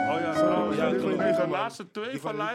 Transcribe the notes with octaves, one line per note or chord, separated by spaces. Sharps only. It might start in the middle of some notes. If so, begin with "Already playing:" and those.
Already playing: G#2 C#4 F#5
D#3
D#3 D#5
G#3
B3
D#3
D#3 E5